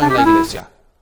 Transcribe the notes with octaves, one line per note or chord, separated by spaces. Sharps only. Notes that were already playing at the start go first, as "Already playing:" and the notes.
D4
G4
C#4
E4